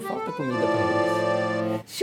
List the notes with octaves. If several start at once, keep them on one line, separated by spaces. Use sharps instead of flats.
G4
A4
B4
C5
A2 F3 D5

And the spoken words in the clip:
falta comida para eles. Se